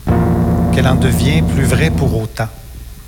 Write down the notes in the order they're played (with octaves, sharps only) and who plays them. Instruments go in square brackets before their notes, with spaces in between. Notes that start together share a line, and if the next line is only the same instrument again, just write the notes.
[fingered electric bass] G#1 E2 A#2 F3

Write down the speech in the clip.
qu'elle en devient plus vraie pour autant.